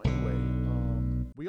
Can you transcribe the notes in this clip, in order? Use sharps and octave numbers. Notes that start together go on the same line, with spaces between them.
B1 D3